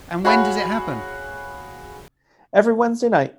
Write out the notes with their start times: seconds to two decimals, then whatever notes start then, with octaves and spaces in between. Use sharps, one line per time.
0.25 F#4 G#4 C#5 F5 F#5 B5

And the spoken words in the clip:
And when does it happen? Every Wednesday night.